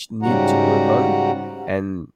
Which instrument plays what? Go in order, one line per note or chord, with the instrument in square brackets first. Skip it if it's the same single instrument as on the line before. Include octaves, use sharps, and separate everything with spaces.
[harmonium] G#2 C#3 G3 F#4 F#5 A#5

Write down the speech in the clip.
need to work on. And